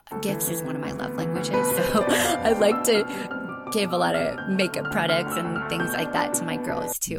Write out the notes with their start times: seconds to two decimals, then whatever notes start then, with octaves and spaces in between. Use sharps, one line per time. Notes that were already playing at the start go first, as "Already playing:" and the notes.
0.11 D2 A4
0.28 E3
0.47 E3
0.64 C3
0.83 D2
1.00 B3
1.18 E3
1.35 D2
1.53 B2 B4
1.71 B2
1.77 C5
1.89 B2
2.01 D5
2.07 B2
2.24 B2 F5
2.42 D4
2.48 G5
2.59 B2
2.72 E6
2.77 D4
2.95 B2 F6
3.13 G3
3.30 C4 F6
3.48 B2 D6
3.67 B2 D6
3.84 B2
3.90 E6
4.02 C4
4.14 F6
4.20 B2
4.38 D2 G6
4.55 A3
4.62 F6
4.72 D3
4.85 F6
4.91 D2
5.08 D3 F6
5.27 D2
5.32 E6
5.45 D2
5.56 F6
5.61 A3
5.80 B2 G6
5.98 D4
6.15 D4
6.33 B2
6.50 B3
6.69 B2